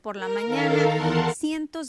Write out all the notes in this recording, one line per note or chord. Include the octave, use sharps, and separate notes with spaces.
A#4
D#3 A4 A#4 F5
E2 A#4 F#5 A5 C6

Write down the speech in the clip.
por la mañana, cientos